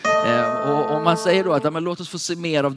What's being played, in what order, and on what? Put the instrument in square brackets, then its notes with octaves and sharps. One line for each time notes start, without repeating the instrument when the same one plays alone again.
[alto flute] A3 [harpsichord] D#5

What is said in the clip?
Eh, och om man säger då att ja, men låt oss få se mer av